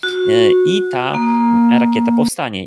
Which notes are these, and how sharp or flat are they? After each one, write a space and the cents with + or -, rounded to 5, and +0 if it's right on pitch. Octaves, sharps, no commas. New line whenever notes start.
F#4 -20
A#3 +10